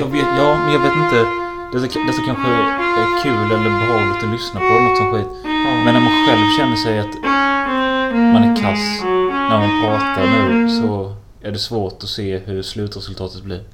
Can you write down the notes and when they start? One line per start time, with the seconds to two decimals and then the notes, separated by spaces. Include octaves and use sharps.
0.14 F4
1.92 D#4
2.36 C#4
2.80 F4
3.25 F4
4.58 F#4
5.46 D#4
7.24 C#4
7.68 C4
8.14 A#3
8.58 G#3
9.02 F#3
9.32 C#4
9.61 D#4
9.91 C#4
10.20 C4
10.50 A#3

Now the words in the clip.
jag vet, Ja, men jag vet inte. Detta, detta kanske är kul eller behagligt att lyssna på eller något som skit. ja. Men när man själv känner sig att man är kass när man pratar nu så är det svårt att se hur slutresultatet blir.